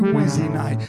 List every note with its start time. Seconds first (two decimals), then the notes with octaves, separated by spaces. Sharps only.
0.01 G3
0.13 D3
0.24 C#3
0.36 A2